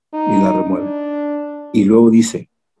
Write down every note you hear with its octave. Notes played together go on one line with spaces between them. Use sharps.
D#4
D4